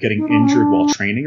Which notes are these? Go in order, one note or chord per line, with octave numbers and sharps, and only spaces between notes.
D#4
D4
C#4
D4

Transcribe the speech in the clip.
getting injured while training